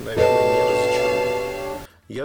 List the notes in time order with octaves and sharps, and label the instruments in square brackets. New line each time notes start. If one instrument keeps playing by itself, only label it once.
[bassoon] B2 [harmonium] D4 G4 C#5 [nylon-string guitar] A4 D#5 [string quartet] F5 A5